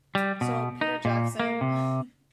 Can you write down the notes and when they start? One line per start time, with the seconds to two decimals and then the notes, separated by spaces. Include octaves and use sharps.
0.15 G3
0.41 B2
0.81 D#4
1.05 A#2
1.39 A#3
1.61 C3